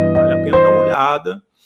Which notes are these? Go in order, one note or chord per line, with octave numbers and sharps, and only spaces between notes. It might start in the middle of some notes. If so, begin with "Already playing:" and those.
Already playing: G2 E3 B3 D#5
D#5
C5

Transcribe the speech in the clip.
Vale a pena dar uma olhada